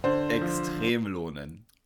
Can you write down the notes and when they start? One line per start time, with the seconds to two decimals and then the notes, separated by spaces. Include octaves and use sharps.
0.04 D3 C5
0.41 F3